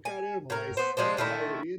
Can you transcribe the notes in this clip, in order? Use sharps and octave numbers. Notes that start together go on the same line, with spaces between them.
G#5
A2 A#4
B3 C5
F3 G#3 D4 C5
A#2 D#3 A3 E4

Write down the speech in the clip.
caramba, mas é, a maioria